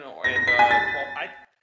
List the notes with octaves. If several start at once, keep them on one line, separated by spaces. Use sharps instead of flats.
A#6
A#6
B6
G#5
A6